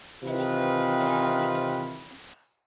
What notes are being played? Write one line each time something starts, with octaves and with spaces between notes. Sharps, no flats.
C3 D#3 E3 C4 F4 B4